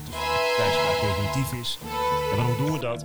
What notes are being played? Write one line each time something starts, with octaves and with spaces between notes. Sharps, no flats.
B4 E5 G#5 A#5 C6
A4 B4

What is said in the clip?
dus vrijspraak, definitief is. En waarom doen we dat?